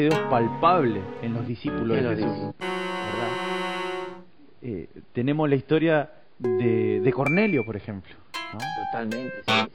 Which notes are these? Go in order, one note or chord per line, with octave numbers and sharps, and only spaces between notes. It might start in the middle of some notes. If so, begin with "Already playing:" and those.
C#3 G#3 A#3 B3 G#4 A#4 A#5
D2 F#3 D4 A4 D#6 G#6
E3 G#6
A2 D#3 G#3 D4 B4 G#5
F3 F#3
F#4
D7
E4 F4 C6
G5 G#5
C5
A2 B4 C#6 D6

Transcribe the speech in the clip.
de Dios palpable en los discípulos En de los Jesús. discípulos, sí. ¿Verdad? Eh, tenemos la historia de, de Cornelio, por ejemplo. ¿no? Totalmente, sí,